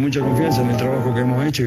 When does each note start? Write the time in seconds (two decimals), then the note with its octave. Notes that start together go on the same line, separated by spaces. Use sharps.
0.21 A#2 F#3 A3 C#4 E4 A4 A5
0.47 G4 G5
0.73 D#4 D#5
0.91 A#3 A#4